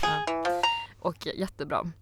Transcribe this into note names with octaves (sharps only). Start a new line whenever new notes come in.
G#4
E3
F3
A#5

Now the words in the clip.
Ja. Och jättebra.